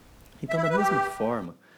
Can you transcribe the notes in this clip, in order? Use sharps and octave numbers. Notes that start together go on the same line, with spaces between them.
E5
E4
E5
B4
G4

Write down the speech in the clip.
Então, da mesma forma,